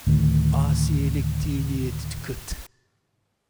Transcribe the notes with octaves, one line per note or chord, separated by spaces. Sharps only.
D2 A2 D#3